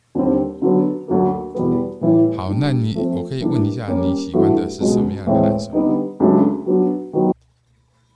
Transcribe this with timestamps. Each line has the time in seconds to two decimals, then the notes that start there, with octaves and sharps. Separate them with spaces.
0.15 D#2 D3 G3 C4
0.62 D3 F#3 B3
1.08 D2 D3 F#3 A#3
1.55 E2 B2 G3 B3
2.01 A2 E3 G3
2.48 G3 A#3 D4
2.94 F3 A3 C4
3.40 E3 G3 A#3 D4
3.87 G3 A#3 C#4
4.34 G2 E3 A3 D4 F#4
4.80 C#2 B2 G#3
5.27 A2 E3 G#3 C4
5.73 D3 G3 B3 D#4
6.20 C#2 C#3 F#3 A3 D4
6.66 F#3 B3 D4 F#4
7.13 D#3 F#3 B3